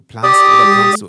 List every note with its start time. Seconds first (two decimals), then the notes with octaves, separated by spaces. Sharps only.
0.23 G4 D5 D#6